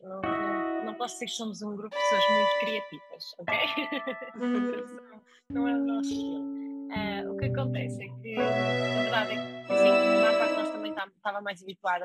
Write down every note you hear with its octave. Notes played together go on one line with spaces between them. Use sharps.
E4 F#4 D#5 E5
D5 B5
E5 A5 D6
B3
C#4
A4
G3
B2
B2 B3 B4 C#5 E5
G3 B3 C4 E4 D5 E6
D#4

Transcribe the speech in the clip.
não, não, não posso dizer que somos um grupo de pessoas muito criativas, ok? não é o nosso estilo. Uh, o que acontece é que a verdade é que assim, a maior parte de nós também estava tá, mais habituada